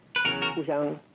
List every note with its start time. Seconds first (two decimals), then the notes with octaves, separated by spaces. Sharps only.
0.16 B4
0.25 E2 C#3 F#3 F#4 A#4
0.42 F#4 A#4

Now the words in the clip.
互相